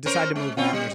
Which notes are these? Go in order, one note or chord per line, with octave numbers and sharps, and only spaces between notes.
C#4 A#4 C5
G#3
C4 C#4 F4
G3